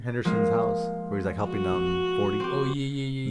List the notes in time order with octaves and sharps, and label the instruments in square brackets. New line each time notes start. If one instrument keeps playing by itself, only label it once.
[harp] F3 G#3 A#3
[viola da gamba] F#4
[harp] C4 G4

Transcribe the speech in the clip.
Henderson's house, where he's like helping down Forty. Oh yeah, yeah, yeah.